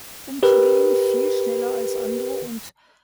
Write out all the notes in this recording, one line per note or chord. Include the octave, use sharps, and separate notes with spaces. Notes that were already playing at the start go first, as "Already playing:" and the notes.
G4 A#4 B4